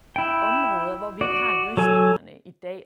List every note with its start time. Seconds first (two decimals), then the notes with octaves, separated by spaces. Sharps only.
0.16 E4 G5
1.21 F#4 D5
1.77 F#3 A4 G#5